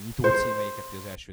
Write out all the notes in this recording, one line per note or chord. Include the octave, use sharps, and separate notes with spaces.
C5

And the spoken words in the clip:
nyitó címeiket, vagy az első